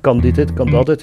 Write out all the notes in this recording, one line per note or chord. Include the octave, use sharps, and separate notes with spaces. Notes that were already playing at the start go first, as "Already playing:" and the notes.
E2
D3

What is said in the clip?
Kan dit, dit, kan dat, het.